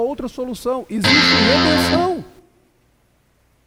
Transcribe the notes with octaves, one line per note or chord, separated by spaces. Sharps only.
F2 G#2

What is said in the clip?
outra solução, existe redenção.